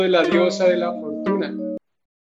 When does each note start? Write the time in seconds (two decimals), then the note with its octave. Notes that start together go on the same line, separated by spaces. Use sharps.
0.24 F4
0.31 G3 G4 D#5
0.63 A#3
0.95 D#4
1.26 G3 D#4 G4
1.59 C#5